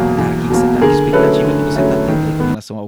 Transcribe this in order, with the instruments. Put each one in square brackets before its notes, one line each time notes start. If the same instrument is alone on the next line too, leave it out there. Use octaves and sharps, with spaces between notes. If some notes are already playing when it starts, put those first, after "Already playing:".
Already playing: [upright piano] E2 B2 F#3 A#3
E2
B2 F#3 A#3
D3 G#4 A#4
F#3 A3 C#4 E4 A4 B4
D3
F#3 A3 C#4 E4
D#3
B3